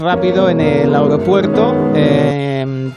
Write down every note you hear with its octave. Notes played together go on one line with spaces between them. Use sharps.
E2 A#3 C#4
B2 G#3
E2 A#3
B2 G#3
F#2
D#3 G#3
C#4
F#2 B3
D#3 G#3
B2 A#3 C#4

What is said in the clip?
rápido en el aeropuerto, em,